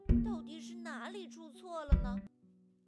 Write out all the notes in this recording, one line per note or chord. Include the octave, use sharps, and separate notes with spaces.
A#3
G3